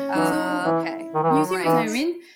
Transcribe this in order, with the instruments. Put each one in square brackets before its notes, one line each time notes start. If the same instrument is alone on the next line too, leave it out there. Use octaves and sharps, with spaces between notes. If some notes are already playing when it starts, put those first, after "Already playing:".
Already playing: [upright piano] C#4
[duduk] E3 [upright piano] D#4
[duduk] E3 [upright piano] E4
[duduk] D#3
E3
D#3
[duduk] E3 [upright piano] D#4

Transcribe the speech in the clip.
Uh, so okay, you right. see what I mean?